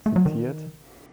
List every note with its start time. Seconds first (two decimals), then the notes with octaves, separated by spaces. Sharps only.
0.06 A3
0.16 F#3
0.26 D#3